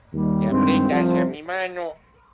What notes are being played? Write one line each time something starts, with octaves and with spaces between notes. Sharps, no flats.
D#2 D#3 G3
G2 D#3 G#3 C4
C2 C3 F3